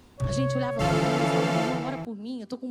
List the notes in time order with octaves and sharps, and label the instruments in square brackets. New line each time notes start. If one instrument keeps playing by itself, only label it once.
[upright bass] C3 D4 [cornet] C#5
[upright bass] D3 B3 [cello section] E3 [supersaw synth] F3 A4 F5 [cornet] C#4